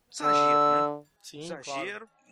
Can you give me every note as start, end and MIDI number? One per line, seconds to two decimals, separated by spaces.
0.23 0.96 50
0.23 0.85 88